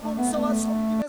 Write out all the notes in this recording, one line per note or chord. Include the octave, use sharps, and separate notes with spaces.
A3
B3
A3
A3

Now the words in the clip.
봉사와 섬김의